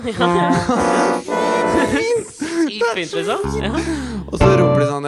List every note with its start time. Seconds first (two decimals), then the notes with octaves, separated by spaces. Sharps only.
0.18 F3
0.75 F3 F#3 A#3 B3 C#4 D4
1.28 A#1 A#2 F#3 A3 D4 B4
3.44 C#2
4.41 B1 F#2 A2 C3 D4 F4 A4 D5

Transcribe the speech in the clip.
ja, ja. ja. Sykt fint, liksom. Ja. Og så roper de sånn